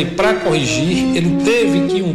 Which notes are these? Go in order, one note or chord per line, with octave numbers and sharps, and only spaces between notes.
F#4
F4
D#4
C4
C#4
C#4
F#4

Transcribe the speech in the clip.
e, para corrigir, ele teve que ir um